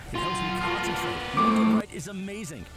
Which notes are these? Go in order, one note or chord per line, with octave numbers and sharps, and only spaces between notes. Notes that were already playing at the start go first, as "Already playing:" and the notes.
F#3 F4 C6
A#3 B3 A4 A#4
G#2 A3 C4 D6